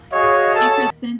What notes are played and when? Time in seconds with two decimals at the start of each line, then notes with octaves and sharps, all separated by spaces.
0.12 F#4 G#4 C#5 D#5 F5
0.55 A4 A5